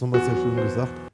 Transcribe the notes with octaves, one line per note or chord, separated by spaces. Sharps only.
E2 F#4
F#3
B2 C5